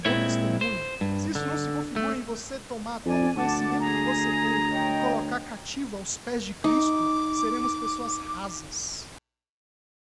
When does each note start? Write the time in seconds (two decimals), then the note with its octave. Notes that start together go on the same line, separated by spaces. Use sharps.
0.05 A#2 G#3 C4 E4 C#5
0.61 C5
1.01 G2
1.35 D3
1.96 A3
3.05 F2 D5 G#5
3.36 D2 F#5 A5 D6
3.80 G#4 A#5
4.71 C#5 D#5 G5
6.64 D#4 D6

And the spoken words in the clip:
bom testemunho, se isso não se configura em você tomar todo o conhecimento que você tem e colocar cativo aos pés de Cristo, seremos pessoas rasas.